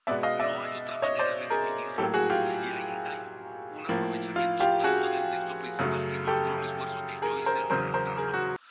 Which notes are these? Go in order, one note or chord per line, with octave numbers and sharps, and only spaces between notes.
B2 G#3 B3 D5 E5
D#5 F5
D5 E5
C#5 D#5
C5 D5
G#4 A#4
A2 F#3 A#3 G4 A4
F#4 G#4
F4 G4
A2 F3 A#3
F4
F4 G4
F#4 G#4
F#2 C#3 F#3 A3
G4 A4
G#4 A#4
A#4 C5
E2 C#3 F#3 A#4 C5
A#4 C5
G#4 A#4
F#4